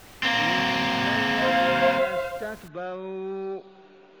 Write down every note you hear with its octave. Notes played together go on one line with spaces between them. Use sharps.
A#3 C4
C5 F5